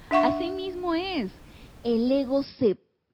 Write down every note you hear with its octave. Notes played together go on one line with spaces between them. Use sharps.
D4 E5 F#5 C#6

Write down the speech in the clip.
Así mismo es. El ego se,